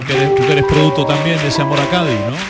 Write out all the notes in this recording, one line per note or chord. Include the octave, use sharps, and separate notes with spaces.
G4
C#6
G5
B5
C#4
D#4
D#6
E4
B5
C5
D5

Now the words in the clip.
que, eres, tú que eres producto también de ese amor a Cádiz, ¿no?